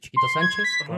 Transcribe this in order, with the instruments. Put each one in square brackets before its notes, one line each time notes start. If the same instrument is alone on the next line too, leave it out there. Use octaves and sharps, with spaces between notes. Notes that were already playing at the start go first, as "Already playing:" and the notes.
[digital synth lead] C6
G#6
B6